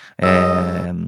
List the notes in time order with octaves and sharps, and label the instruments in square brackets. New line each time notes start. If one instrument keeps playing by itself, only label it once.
[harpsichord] G2 C#3 F#3 [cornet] D#5 [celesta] E6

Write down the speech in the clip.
eh,